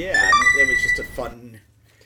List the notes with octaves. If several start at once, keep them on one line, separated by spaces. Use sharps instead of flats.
A6
A#6
D6
B6